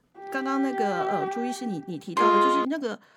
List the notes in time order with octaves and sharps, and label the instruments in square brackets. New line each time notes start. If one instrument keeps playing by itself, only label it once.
[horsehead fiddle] G4
[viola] G#3 F4 [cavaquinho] C6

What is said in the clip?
刚刚那个呃，朱医师，你你提到了，就是那个